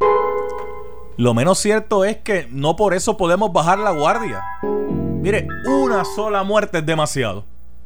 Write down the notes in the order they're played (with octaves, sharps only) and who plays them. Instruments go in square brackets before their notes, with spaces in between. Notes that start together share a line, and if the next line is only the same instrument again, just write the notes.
[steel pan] G#4 A4 B4 C6
[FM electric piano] B5 E6 C7
G5 B5 E6 G#6
G#3 C#4 F#4 G#4
E2 D3 F#3 A#3 E4
E6 G#6 A6
G4 G5 A5 B5 C6